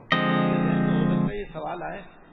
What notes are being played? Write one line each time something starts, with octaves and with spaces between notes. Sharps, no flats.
D3 F3 G#3 C4 D#5